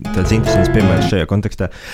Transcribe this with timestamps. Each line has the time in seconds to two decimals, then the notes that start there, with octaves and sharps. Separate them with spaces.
0.05 G#3
0.24 F1
0.46 E4 F4 A4
0.80 G#2 G3 G#3 C4 C#4
0.97 D2 E3 C4 F4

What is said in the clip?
tāds interesants piemērs šajā kontekstā.